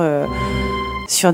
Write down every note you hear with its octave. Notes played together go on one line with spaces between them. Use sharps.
C2 B2 G3 C6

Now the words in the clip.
euh, sur